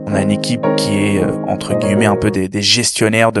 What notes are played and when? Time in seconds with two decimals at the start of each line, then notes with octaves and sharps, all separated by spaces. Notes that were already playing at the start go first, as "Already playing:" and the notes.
Already playing: D#3 G#3 C4
0.10 D#3 G#3 C4
0.63 D#3 G#3 C4 A#4 C#5
1.17 D#3 G#3 C4
1.70 A#2 G#3 D#4 C5 D#5
1.83 A#4 C#5
1.96 F#4 A#4
2.09 F#4 A#4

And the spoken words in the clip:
On a une équipe qui est euh, entre guillemets un peu des, des gestionnaires de